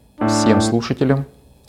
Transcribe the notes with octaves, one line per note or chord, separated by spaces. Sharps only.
A2 D4
A2